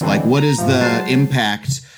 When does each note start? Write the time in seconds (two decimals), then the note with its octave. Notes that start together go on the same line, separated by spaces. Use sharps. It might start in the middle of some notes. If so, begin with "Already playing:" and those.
0.01 D3 E3 F#3 C4 D4 D#4
0.37 A#5
0.58 G#2 C3 F3
0.81 F#3 G#3 C5 A5 C7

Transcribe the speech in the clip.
Like, what is the impact?